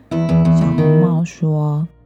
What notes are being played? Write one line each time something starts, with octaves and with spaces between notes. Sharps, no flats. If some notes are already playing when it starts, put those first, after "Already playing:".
E2 E4
E2
E2
A3
D#3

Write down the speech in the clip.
小红帽说